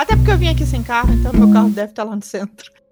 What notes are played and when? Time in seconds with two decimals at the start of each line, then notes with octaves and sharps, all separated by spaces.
0.10 B1 D3
1.04 A#1 F4
1.34 G#3 E4